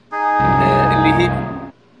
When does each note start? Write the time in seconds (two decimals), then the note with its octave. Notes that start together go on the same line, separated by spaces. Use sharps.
0.12 D#4 G#4
0.40 C2 F#2